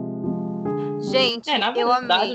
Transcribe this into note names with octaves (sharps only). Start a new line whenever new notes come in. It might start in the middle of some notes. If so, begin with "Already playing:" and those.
Already playing: C3 F3 G#3
F3 G#3
D3 G#4
G3